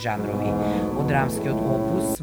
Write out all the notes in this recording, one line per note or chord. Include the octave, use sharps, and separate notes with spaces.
G#2 F#3
B2
E2
A3
F#3
B2
E2
A3
A2 G#3
F3
C3
C#4
G#3